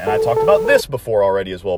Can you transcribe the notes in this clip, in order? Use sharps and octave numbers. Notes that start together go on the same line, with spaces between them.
A4
A4
A#4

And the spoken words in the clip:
And I talked about this before already as well.